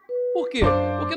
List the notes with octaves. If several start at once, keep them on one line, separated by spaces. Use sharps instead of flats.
B4
F#2 D4 C5 F5 D6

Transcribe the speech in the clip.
Por quê? Porque